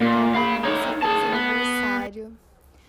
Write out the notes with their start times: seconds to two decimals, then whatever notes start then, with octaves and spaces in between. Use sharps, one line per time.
0.01 A#2
0.35 F5 B5
0.64 D#4 C#5
1.02 G#4 A5
1.32 B3